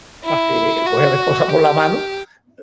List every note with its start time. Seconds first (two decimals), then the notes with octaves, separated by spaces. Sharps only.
0.24 E4
0.87 F#4
1.50 G4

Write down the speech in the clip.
Ah. Eh, cogí a mi esposa por la mano.